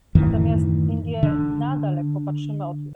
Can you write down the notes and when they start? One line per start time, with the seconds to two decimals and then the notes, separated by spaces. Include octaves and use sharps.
0.15 F#2 A2 D#3 E3
1.23 D3